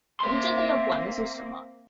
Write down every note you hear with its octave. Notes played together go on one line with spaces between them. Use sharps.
A#3 C4 E5 C6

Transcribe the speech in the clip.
我们真正要管的是什么？